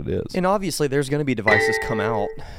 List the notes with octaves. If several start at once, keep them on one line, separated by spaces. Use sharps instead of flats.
G4 A4 A#6 B6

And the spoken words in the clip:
it is. And obviously, there's going to be devices come out